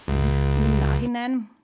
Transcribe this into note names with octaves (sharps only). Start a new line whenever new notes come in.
C#2